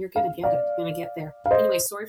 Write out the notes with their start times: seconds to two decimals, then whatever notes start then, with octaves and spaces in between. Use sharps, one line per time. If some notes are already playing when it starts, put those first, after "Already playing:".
0.16 F5
0.44 D5 F5
1.46 F5
1.51 C5 D#5